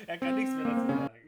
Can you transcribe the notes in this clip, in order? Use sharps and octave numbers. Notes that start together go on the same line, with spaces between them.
C4
A#3
C4
C#3 C#4